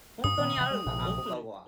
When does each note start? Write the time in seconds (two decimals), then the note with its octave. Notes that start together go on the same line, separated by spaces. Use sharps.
0.24 G2 D#6
0.37 A#2 D#3 B3
0.57 C3 E3
0.71 G3 G#3
0.86 A#1 C3 F3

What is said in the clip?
本当にあるんだな本当に？ご加護は。